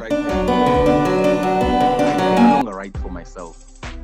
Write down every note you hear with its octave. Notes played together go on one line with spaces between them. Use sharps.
D4
F#3
B3
D3
D4
F#3
D4
F#3
B3
D3
D4
F#3
A#3 G#5